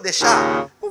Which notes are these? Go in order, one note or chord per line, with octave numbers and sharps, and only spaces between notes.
D#2 A#2 C#3